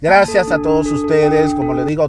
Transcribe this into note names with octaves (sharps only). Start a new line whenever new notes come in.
A#3 A5
A4
D4
D4
A4
A4
D4 G5
D4
A4